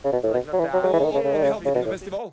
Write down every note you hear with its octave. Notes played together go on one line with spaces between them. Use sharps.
C#3
B2
A2
B2
F#3
E3
F#3
F#3
E3
C#3
D#3
C#3
C#3
D#3
C#3
C#3
B2
A2